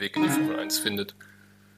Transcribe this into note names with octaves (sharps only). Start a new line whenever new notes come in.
D#4
F#3
C#3
D#4